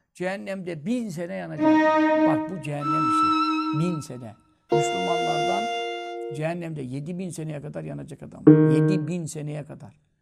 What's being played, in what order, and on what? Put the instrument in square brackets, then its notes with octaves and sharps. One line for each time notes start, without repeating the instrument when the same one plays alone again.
[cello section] D#4
[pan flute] D#4 [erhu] E6
[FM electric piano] F4 A#4 [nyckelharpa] F5
[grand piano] D#3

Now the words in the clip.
Cehennemde bin sene yanacak. Bak bu cehennem işi. Bin sene. Müslümanlardan cehennemde yedi bin seneye kadar yanacak adam var. Yedi bin seneye kadar.